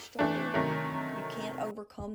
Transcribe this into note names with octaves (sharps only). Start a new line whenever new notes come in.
E3 A3 D4
C3 D#3 F#3 A3